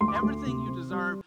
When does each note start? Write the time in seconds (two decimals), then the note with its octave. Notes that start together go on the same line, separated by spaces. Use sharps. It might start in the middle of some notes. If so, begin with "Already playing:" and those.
0.01 D2 C6
0.08 D6
0.15 C6
0.23 D2
0.46 C3
0.68 C4
0.91 G3